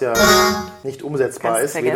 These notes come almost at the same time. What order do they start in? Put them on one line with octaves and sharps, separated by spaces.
A#4 G#3 F#4 G#4